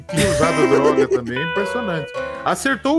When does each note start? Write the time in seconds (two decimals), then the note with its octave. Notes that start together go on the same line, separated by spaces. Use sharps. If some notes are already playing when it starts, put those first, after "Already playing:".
0.09 G3
0.43 C4 D#4 E4 G#4 C5
1.36 B4
1.56 F#3 A#3 E4
2.14 E3 C4 C#4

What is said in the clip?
tinha usado droga também, impressionante. Acertou